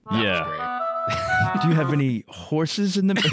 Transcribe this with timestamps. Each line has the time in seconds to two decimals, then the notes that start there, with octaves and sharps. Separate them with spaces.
0.08 A3
0.28 D5
0.59 B3
0.79 E5
0.94 E5
1.28 F#5
1.44 F#3
1.55 B3
1.76 F3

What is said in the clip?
That yeah. was great. Do you have any horses in the?